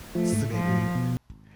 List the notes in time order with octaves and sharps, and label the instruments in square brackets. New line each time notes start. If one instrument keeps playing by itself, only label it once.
[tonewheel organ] F3 [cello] A3
[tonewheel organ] G#2
A2
[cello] F3
[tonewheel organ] A2
B2